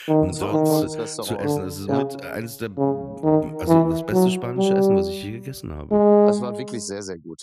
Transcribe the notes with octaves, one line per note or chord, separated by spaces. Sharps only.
D#3
D#3
D3
C#3
C#3
D#3
E3
F#3
G3
G#3